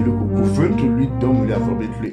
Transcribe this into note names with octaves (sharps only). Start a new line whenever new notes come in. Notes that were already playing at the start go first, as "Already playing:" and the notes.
Already playing: A1 G2 A#3
G3
C2 A#2 A#3
C4
A#3